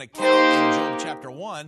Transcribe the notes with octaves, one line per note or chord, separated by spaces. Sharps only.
A#3 D#4 G4 C5